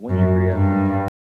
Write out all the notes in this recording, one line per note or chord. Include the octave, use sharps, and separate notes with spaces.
F#2
G2